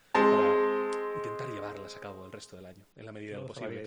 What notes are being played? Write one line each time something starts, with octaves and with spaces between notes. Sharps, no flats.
G#3 C4 A5